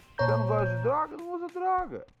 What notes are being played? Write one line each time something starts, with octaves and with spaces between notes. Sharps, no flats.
A#2 C5 C#5 A#5 G6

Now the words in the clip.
Você não gosta de droga, não usa droga.